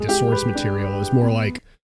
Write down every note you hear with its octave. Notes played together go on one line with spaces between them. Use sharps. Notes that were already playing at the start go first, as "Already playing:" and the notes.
Already playing: G#3
G4
B4
D4
B3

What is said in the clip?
to source material. It was more like